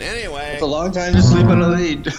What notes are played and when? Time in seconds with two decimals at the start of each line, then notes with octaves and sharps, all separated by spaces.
1.13 F#2
1.22 B2
1.31 F3
1.40 A2
1.49 F3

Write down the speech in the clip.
Anyway, It's a long time to sleep on a lead.